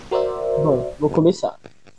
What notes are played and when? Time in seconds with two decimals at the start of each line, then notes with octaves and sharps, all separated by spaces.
0.11 F#4 A#4 C5 D5 E5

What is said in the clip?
Bom, vou começar.